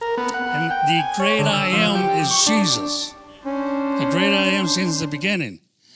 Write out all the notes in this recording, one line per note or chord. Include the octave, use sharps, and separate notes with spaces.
A#4
B3
F#5
G5
G#5
C#5
D3
E6
F3
G4
C#6
D4
C#4 D4 C5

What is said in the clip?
And the great I am is Jesus. The great I am since the beginning.